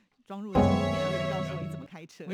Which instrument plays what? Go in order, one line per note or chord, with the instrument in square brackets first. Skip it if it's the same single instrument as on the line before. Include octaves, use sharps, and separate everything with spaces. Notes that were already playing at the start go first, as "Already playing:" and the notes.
[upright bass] F#2 D#3 [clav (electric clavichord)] G#3 B3 C4 [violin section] C#5 E5